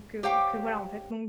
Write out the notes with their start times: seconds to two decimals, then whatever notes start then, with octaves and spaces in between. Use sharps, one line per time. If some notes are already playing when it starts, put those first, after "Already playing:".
0.23 G4 C5 C#5 F5 G5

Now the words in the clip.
que, que, voilà en fait. Donc